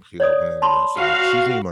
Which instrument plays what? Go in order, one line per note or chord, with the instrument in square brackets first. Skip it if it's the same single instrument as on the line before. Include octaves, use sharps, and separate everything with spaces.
[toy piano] C#5 D5 D#6
A5 B5 C6
[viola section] F#4 F5